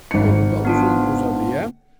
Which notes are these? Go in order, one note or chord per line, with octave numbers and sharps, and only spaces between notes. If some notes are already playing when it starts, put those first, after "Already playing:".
G#1 C#7
B3 D4 F4